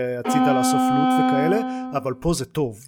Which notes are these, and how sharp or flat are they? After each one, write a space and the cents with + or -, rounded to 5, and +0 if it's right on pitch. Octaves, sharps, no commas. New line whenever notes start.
C4 -35